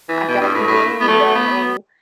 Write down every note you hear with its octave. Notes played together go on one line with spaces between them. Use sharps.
E3
B2
G2
A2
A2
B3
A3
B3